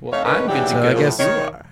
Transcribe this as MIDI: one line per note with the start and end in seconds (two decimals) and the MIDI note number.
0.13 0.25 57
0.13 0.25 60
0.13 0.25 63
0.13 0.25 73
0.13 0.25 77
0.25 0.47 44
0.25 0.47 50
0.25 0.47 51
0.25 0.47 61
0.25 0.47 70
0.25 0.47 71
0.48 0.79 44
0.48 0.79 52
0.48 0.79 54
0.48 0.79 62
0.48 0.79 64
0.48 0.79 67
0.93 1.12 45
0.93 1.12 49
0.93 1.12 53
1.19 1.47 51
1.19 1.47 73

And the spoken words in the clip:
Well, I'm good to So go I guess- if you are.